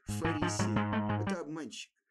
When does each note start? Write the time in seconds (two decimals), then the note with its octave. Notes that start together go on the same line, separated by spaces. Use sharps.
0.09 G#2
0.24 G#2 E3
0.42 G#2 F3
0.59 G#2 F#3
0.76 G#2 G#3
0.92 G#2 A3
1.09 G#2 G#3
1.27 G3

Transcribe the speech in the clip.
Фарисей. Это обманщик.